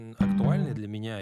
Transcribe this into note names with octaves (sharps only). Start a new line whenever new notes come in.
G2 G3
D3